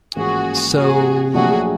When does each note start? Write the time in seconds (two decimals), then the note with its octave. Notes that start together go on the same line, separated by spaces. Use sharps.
0.16 A1 G#2 F3 A#3 C#4 F#4 G#4
0.75 F#4 G#4
1.34 A#1 A#2 F#3 A3 D4 F#4 G#4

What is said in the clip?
so